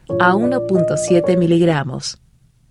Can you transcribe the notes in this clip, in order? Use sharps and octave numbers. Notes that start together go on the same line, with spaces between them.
A#1 A#2 F3 C#5
D5
D#5
D#5
D5
C#5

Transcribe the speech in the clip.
a 1.7 miligramos.